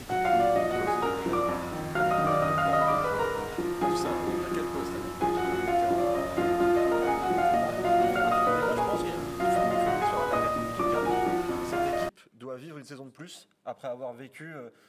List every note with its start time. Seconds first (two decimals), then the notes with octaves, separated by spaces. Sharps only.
0.09 F#3 F#4 F#5
0.24 F4 F5
0.33 A#2
0.40 D5
0.56 F3 D#5
0.71 F#4 F#5
0.79 G#2
0.87 G#4 G#5
1.02 F#2 A#4 A#5
1.26 F3
1.33 D5 D6
1.48 F2
1.72 D#3
1.95 F#3 F5 F6
2.10 D#5 D#6
2.18 D#3
2.26 D5 D6
2.42 F#2 D#5 D#6
2.58 F5 F6
2.65 F#2
2.73 D#5 D#6
2.81 B5
2.88 G#2 D5 D6
3.04 B4 B5
3.12 G#2
3.19 A#4 A#5
3.35 G#2
3.58 F3
3.81 F3 G#4 G#5
4.05 F2
4.27 F3
4.51 F3
4.74 F#2
4.98 F3
5.21 F3 G#4 G#5
5.36 F#4 F#5
5.44 F#2
5.52 F#4 F#5
5.67 F#2 F4 F5
5.91 F3
5.98 D5
6.14 F#2 D#5
6.37 F3 F4 F5
6.60 F3 F4 F5
6.77 D#5
6.84 F#2
6.91 A#4 A#5
7.02 F#5
7.07 F#2 G#4 G#5
7.22 F#4 F#5
7.30 F3
7.38 F4 F5
7.53 A#2 D#5
7.69 D#5
7.77 F#3
7.85 F4 F5
8.00 A#2 F#4 F#5
8.15 F5 F6
8.24 A#2
8.31 D#5 D#6
8.47 A#2 B4 B5
8.62 A#4 A#5
8.70 A#2
8.77 G#4 G#5
8.93 F3
9.16 F#2
9.40 F#3 F4 F5
9.56 D#5
9.63 A#2
9.71 F4 F5
9.86 G#2 F#4 F#5
10.01 G#4 G#5
10.10 G#2
10.17 B4 B5
10.33 A#2 D#5 D#6
10.56 A#2
10.79 F3 D5 D6
10.94 A#4 A#5
11.03 F3 G#5
11.10 F#4 F#5
11.26 F3
11.49 F2
11.72 G#2 F4 F5
11.93 D#5